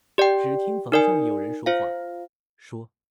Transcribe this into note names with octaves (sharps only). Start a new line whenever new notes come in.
G4 D5 G5
D#4 A#4 D5 G#5
F4 C5 F5